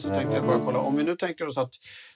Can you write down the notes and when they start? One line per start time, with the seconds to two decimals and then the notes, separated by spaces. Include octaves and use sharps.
0.04 G2 D4
0.23 A2 D3
0.42 A#2 A3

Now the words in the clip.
så tänkte jag bara kolla, om vi nu tänker oss att